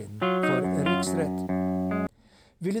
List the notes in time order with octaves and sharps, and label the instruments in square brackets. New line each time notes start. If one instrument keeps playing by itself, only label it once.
[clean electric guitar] F#3 F4
D#4
F#2
F4
F#2
F#2
G#3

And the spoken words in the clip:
inn for riksrett. Ville